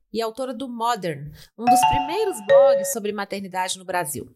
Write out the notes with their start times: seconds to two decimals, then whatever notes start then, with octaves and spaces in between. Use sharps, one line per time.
1.67 F#5
1.83 A5
2.49 C#5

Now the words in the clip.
e autora do Modern, um dos primeiros blogs sobre maternidade no Brasil.